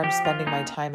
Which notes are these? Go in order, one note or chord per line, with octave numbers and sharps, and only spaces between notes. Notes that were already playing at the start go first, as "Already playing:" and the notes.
F3 G4
F4
A#3 C#4 D#4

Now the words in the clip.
I'm spending my time